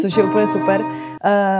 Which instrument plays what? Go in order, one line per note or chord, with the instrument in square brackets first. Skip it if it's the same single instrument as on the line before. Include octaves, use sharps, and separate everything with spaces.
[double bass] C3 D#4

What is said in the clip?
což je úplně super. Uh,